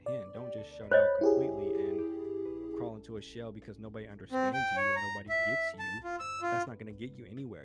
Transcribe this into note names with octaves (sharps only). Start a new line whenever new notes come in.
D5
C5 C#5 D#5 B5
E4 G4 G#4
C4
G5
C#5
A#5
E5
A5
F4
E6
F4